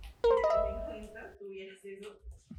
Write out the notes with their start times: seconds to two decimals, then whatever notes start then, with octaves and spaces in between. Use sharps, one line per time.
0.24 A#4
0.31 C5
0.37 B5
0.44 D#5
0.50 E5